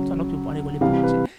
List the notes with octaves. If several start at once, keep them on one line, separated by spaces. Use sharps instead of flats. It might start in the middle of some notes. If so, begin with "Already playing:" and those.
Already playing: C#3 F#3
C3 E3 G3 F5
B4